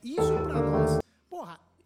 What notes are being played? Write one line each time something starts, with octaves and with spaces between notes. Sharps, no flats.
D#2 A4
D#2 A4
D3 A#3
D#2 A3